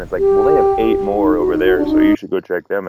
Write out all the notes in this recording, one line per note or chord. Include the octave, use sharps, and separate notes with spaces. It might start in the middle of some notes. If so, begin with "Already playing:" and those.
G4
D#4
F#4
D#4
F#4
D4
D#4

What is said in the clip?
It's like, well, they have eight more over there, so you should go check them